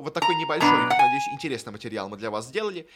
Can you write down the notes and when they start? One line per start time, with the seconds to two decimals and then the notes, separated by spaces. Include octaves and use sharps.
0.22 A#5
0.60 B2 F#3 B3 D4 A#5
0.90 F#5
0.99 G#5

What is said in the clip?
Вот такой небольшой как надеюсь, интересный материал мы для вас сделали.